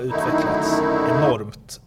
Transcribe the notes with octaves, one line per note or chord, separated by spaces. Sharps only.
F#2 D3 D#3 A3 D#4 E4